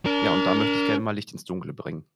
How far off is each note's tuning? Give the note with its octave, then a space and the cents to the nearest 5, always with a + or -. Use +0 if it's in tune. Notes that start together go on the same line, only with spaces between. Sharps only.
D4 -40 A#4 +0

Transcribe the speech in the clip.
Ja, und da möchte ich gerne mal Licht ins Dunkle bringen.